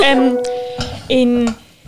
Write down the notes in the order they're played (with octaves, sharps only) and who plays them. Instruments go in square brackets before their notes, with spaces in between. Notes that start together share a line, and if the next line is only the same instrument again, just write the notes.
[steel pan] B4 F#5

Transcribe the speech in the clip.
ähm, in,